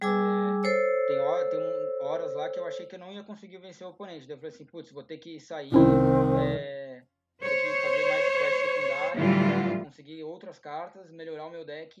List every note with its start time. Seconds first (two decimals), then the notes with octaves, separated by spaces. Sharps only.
0.02 G3 G#4 G#5 D6 E6
0.63 A4 C5 C#5 E6
5.72 C2 A2 D#3 C4 C#4 E4
7.41 C5 C#5
9.15 A2 D3 E3 F#3 G3 F4